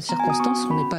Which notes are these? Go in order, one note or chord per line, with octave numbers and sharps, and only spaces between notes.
B3 A#5
G#5
F#4
D#6
B3 C#6
F#4
C#4 B5